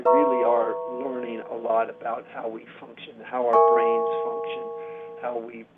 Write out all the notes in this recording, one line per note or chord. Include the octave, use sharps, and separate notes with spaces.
B4 E5 A#5 C#6
A#4 E5 G#5 C#6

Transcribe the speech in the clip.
really are learning a lot about how we function, how our brains function, how we